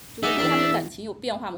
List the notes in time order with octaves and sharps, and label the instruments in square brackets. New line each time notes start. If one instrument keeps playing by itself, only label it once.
[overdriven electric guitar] D#4 [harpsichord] G#4 D5 F#5 [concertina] E5 E6
[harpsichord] E2 A#4 G5 [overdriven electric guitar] D4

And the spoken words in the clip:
就是你对他们的感情有变化吗？